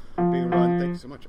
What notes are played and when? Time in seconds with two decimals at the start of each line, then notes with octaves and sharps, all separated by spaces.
0.18 F3
0.52 F3